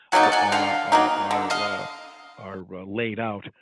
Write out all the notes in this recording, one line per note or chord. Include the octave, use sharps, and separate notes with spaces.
F#3 A#3 D#4 F#5 G#5
A5
F#5 G#5
D3 F5 G5
F#3 A#3 D#4
D3
D#5 F5